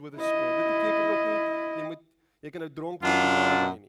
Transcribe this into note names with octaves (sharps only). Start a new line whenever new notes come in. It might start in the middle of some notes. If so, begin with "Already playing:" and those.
E4 D#5
F#2 D4 F4